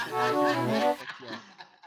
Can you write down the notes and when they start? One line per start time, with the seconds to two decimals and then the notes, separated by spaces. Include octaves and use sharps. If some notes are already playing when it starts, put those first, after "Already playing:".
0.10 B2 F#4 A4
0.30 D4 F#4
0.49 B2 C#4 E4
0.64 A3 C#4
0.76 B3 D4